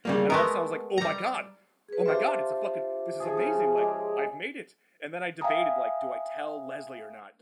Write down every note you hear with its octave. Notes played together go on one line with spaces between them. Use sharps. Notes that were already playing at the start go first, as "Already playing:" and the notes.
C#3 G3 A#3
G#3 A3 B3 A#4
G3 A#5
G#4 B4
D4 F4 G4 C5 E5 C6
F3 G#4
C#3
G#3 D5
E5 F5 G5 G#5 A#5 D#6